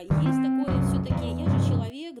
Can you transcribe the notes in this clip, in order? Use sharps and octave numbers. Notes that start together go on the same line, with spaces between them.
D2 D#3 G3
C4
C2 F#2 F#3
E2
G2 C3 F3 F#3